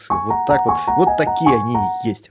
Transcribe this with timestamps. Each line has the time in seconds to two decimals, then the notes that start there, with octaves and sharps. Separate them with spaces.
0.10 G#5 C#6
0.30 F#5 A#5
0.49 F#5 A#5
0.68 G#5 C#6
0.87 F#5 A#5
1.07 D#5 G#5
1.26 F#5 A#5
1.46 G#5 C#6
1.75 F#5 A#5